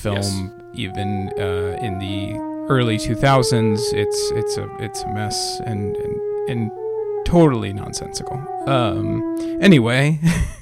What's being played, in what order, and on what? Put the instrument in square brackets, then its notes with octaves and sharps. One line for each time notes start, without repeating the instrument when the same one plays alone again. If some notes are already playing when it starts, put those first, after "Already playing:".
[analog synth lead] F4
F#4
G4
G#4
F#4
F4
D#4
D#4
A4
G#4
G#4
G4
F#4
G#4
G#4
G4
F#4
A4
A4
G#4
G4
F4
F#4
G4
F#4
G4
F#4
E4
E4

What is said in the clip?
film, even uh, in the early 2000s, it's it's a it's a mess and and and totally nonsensical. Um, anyway,